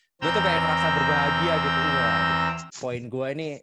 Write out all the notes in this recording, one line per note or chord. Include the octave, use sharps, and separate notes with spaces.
E2 C4 A#5 E6 G6